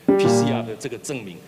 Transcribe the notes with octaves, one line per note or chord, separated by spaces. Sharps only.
G3
A#2